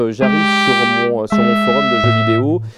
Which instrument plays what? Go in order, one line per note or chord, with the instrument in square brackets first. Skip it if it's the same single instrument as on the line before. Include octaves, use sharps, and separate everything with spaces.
[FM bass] G#3 [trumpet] G4
[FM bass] G#3 [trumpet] E5
[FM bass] A2